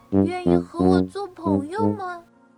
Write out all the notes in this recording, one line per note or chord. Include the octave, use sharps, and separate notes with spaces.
G2
F2
F#2
G2
G#2